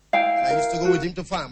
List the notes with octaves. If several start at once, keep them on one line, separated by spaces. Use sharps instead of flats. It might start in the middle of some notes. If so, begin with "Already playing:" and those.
E4 F5 G5
A#4
F#4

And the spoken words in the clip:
and I used to go with him to farm.